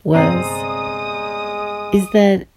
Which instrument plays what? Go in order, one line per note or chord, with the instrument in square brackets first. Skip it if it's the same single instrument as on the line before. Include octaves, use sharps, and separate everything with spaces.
[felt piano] G1 C3 C7 [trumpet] G#3 [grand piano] C4 D5 A#5 [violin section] D#6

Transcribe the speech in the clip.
was is that